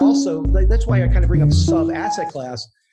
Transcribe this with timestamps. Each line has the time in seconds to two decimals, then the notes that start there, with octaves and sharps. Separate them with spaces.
0.01 C#4
0.45 G#1
0.89 B2
1.06 A1
1.34 D3
1.52 F2
1.68 E4
2.05 G#5